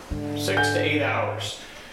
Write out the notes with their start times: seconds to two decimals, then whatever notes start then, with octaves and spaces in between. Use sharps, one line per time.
0.11 G#2 D3
0.57 A4 F#5 G#5 G6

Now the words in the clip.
six to eight hours.